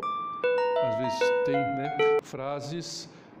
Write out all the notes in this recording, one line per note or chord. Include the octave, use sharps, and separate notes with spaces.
D6
B4
A#5
E5
A#5
B4
F5
F#5
A4